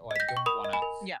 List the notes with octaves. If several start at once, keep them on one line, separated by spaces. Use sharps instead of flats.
D#5 B6
G6 A#6
G5
C#6
A#4 B5 D#6
D#5
G#5 B5
A#4